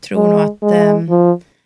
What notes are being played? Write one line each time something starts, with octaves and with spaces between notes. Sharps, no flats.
G#3
G#3
F3